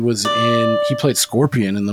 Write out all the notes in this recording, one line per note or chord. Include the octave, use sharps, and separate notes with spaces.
D5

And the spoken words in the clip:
was in. He played Scorpion in the